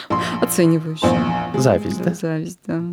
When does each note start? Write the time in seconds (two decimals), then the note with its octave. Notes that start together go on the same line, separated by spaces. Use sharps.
0.10 A#1 C6
1.02 A#1 E2 C5
1.54 G#3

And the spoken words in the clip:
Оценивающая. Зависть, да? Зависть, да.